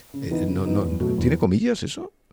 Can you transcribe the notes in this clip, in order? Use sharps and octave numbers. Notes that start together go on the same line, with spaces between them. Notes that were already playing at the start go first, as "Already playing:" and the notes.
C#3
E3 B3 D#4
C#3
E3 B3 D#4
E2
B2 F#3 A3
E2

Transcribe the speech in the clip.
Eh, no, no, ¿Tiene comillas eso?